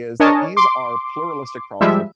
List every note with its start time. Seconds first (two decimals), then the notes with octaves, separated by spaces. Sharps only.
0.20 D4 A#4 C#5 D#5 G#5 A5
0.57 C6 D6
1.81 F3 G3 G#3 E5